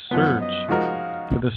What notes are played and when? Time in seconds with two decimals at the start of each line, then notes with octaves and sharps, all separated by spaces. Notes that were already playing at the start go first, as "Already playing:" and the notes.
0.11 F#2 F3 B3 F#5
0.40 D#5
0.69 F3 G#3 D#4 F#4 A#4 F5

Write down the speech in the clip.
search for the